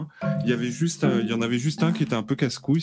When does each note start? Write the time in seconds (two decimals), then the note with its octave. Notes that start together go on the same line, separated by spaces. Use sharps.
0.21 D3 D#3 G3 E5
1.03 G3 G#3 F4 G4
1.78 A3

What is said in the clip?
Hein. Il y avait juste, il y en avait juste un qui était un peu casse-couille,